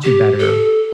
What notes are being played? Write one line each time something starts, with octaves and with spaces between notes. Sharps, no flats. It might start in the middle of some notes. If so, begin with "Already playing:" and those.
G4
A4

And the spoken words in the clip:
do better,